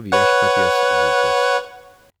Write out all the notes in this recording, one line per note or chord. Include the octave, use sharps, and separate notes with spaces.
B4 C#5 F#5